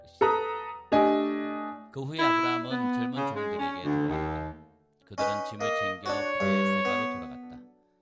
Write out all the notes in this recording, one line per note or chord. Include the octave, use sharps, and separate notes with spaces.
A4 B4 A#5 D#6
A3 D4 G4 D#5 G#5
E4
B3
C#3
G#3
C#4
D2
D#2
C#4 D#4 B4
A#3 D#5
D4 F#4 C#5
G2
B3